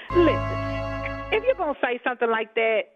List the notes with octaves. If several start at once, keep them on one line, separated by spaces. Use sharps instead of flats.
G#1 C#4 C#5 E5 C6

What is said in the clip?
Listen, if you're gonna say something like that,